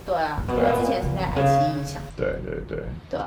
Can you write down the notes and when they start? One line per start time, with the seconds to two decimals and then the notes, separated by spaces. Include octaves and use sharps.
0.38 A#2
0.48 B2
0.57 A#2
0.68 B2
0.78 A#2
1.03 C#3
1.12 F3
1.19 C#3
1.28 B2
1.36 C#3